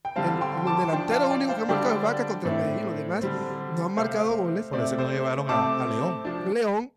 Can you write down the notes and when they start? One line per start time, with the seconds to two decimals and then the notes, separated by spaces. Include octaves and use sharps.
0.05 G5
0.16 D3 G3 C4 F5 A5
0.41 G5 C6
0.67 A5 D6
0.81 D6
0.92 F3 D4 G5 C6
1.11 F5 A5
1.30 D5 G5
1.49 C5 F5
1.69 D3 G3 D4 D5 G5
2.45 A2 A3 C4
3.21 D3 G3 C4
3.97 C3 A3 C4 C5 F5
4.73 C3 A3 C4 D5
4.98 C5
5.49 C3 A3 C4 A5 D6
6.25 F3 D4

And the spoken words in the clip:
el, el delantero único que ha marcado es Vaca contra Medellín. Los demás no han marcado goles. Por eso que no llevaron a, a León. León.